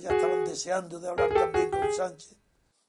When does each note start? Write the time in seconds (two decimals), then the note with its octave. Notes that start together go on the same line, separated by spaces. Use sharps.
0.10 F#4 G#4
1.18 G#4 A#4
1.31 G#4
1.35 G4 A4
1.54 F#4 G#4
1.72 G4
1.82 G#4